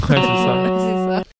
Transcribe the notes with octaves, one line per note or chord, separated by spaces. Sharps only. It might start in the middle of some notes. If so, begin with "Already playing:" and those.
F#3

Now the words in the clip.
Ouais, c'est ça. c'est ça.